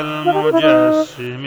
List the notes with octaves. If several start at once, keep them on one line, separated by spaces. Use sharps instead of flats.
F4
G4
A#4
E4
D#4